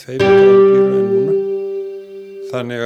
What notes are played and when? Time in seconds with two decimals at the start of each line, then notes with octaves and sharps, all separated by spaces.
0.20 G3 G4